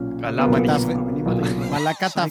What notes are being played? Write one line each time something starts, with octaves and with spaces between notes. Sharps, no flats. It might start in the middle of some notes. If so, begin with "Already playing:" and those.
Already playing: B1 A#2 C#4
B3
B1 A#2 A#3
B1 A#2